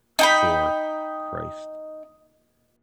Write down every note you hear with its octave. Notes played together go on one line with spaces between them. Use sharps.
D#4 G5 B5